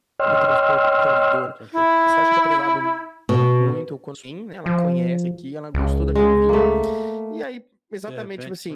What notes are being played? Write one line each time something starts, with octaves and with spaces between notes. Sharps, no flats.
C#5 D#5 G5 C6 E6 F6
E4
B2
F3
C#2
G#3
A3 A#3